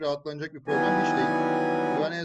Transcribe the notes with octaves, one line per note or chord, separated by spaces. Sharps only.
D#2 E3 F#3 G3 B3 G#5